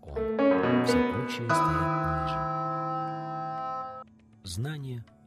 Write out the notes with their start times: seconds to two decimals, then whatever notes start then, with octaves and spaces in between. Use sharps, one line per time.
0.16 A3
0.39 C#4
0.51 F#2
0.63 B2
0.88 B3
1.49 D#3 C4 E4 E5 D#6 F#6